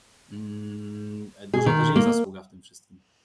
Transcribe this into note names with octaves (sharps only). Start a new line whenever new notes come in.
G#4
D#3
A#3